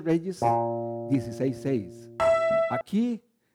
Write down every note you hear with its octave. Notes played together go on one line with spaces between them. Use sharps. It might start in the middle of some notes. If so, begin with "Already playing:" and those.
A#2
E5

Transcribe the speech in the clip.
Reyes 16.6. Aquí